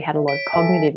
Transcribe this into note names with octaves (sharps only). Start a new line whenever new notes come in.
E5
C#5 B6 D7
A4 E5 G#5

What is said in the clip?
had a lot of cognitive